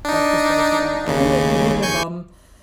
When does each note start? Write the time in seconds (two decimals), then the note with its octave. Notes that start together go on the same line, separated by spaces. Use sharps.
0.05 D4 D#4
1.07 D#2 C#3
1.83 G#5 C#6 G6